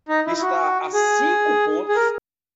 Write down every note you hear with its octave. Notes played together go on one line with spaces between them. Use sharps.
D#4
E4
E4
F#4
G#4
G#4
A#4